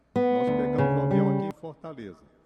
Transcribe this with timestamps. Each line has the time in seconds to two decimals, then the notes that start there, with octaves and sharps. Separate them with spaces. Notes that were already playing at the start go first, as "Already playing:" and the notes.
0.16 B3
0.47 D2
0.78 C#3
1.11 G3